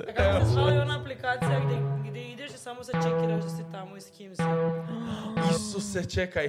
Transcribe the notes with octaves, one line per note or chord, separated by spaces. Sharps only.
E2
F#2
A2
B2
E3
C#3
E3
E3
E3